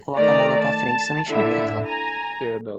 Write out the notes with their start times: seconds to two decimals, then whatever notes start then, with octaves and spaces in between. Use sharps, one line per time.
0.17 D#3 A3 D5 A#5
0.63 A5
1.30 D3 E4 E5
1.86 G#5 A#5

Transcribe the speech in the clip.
coloca a mão na tua frente e você não enxerga ela. É, não,